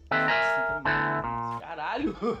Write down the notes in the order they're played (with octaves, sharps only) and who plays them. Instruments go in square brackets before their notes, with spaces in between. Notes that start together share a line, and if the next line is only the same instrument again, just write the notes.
[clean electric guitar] D#2 C4 A4 B4 E5
A#4 C5 E5 G#5 A#5
E2 D3 E3 A3
A#2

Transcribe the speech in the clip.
É 60 minutos o tempo máximo. Caralho,